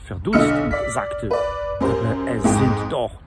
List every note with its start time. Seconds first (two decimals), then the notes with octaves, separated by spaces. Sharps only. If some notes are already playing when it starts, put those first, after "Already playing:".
0.33 B1 D3 D#5 E6 F6 C#7
0.71 D5 B6
1.31 B4 D5
1.80 F#2 G4 A#4 C5
2.44 F2 G#2 G#4 G5